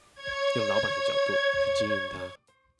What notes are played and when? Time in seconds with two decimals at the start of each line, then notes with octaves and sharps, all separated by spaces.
0.15 C#5 G#6